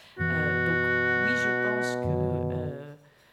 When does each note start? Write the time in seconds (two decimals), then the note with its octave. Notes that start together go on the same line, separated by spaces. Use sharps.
0.19 F#2 B2 E3 F#4
2.04 F#2 D3 D#3